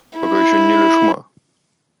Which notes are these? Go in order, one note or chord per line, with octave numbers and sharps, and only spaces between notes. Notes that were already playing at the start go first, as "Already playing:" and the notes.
E4